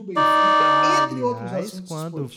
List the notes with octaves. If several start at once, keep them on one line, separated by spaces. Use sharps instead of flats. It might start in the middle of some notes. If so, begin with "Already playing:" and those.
D#4 D5